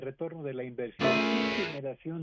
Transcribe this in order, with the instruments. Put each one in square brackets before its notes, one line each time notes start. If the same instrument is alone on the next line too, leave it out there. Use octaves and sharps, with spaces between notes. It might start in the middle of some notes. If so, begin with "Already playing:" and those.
[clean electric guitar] A3 [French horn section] C#4 [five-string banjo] F4 A#4 E5 [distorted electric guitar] G#4 B4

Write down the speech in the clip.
retorno de la inversión y generación